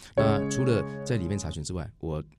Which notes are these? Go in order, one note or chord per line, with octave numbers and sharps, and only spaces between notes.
C#3 G#3 C#5